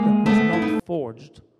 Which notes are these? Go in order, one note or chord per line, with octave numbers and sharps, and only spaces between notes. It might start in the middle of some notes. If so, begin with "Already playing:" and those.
Already playing: G#3 A#3
A3 B3
E4
D#4